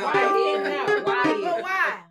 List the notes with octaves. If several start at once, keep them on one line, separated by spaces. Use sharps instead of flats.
G4
G#4
G4
D#4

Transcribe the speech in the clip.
Why Why is is it? it? Why But why?